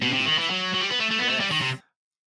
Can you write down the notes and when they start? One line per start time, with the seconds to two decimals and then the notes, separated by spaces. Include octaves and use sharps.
0.02 B2
0.13 C3
0.26 D#3
0.38 E3
0.50 F#3
0.74 F#3
0.81 G3
0.91 B3
1.00 A3
1.11 A3
1.19 B3
1.28 A3
1.40 G3
1.51 D#3
1.61 C3